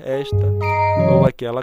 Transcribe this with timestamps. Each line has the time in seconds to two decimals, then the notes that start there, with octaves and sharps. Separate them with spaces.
0.13 G#4
0.32 G2
0.61 D#5 A#5 C7 D7
0.96 C#3 E3 F#3 C#5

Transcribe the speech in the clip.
esta ou aquela